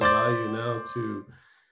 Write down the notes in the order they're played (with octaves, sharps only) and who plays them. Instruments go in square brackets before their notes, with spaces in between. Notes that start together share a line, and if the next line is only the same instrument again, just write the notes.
[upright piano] C5 D5 D6 A6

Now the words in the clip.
allow you now to